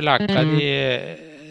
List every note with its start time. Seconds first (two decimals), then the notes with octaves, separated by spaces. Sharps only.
0.20 G#3
0.29 G3
0.37 D#3